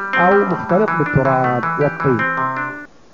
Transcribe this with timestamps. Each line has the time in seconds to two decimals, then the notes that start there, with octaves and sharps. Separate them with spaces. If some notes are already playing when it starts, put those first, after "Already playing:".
Already playing: G3
0.13 C4
0.31 G3
0.51 A2
0.69 E3
0.88 E3
1.06 D4
1.25 E3
1.44 A3
1.63 E3
1.81 G4
2.00 E3
2.19 C4
2.37 C3
2.57 D4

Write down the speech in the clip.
أو مختلط بالتراب والطين.